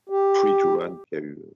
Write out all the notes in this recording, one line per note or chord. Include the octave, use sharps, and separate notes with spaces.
G4